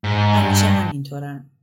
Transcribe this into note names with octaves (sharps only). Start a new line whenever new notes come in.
G#2
G2